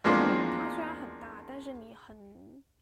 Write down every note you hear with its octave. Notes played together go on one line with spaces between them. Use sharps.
E2 F3 G#3 A#3 C4 D4